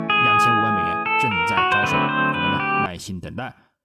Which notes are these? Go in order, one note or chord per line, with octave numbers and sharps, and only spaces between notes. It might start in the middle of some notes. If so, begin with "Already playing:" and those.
Already playing: E3 A3 C#4
G#4
A4
A#4
F#4
C5
D3 F#3 A3 C4 B4
C5
B4
G4